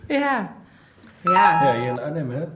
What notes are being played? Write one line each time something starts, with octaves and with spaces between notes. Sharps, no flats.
E6
A#5
G#5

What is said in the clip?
Ja. Ja. Ja, hier in Arnhem, hè?